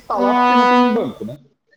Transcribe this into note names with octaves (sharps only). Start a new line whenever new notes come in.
B3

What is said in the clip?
tá lá porque não tem banco, né?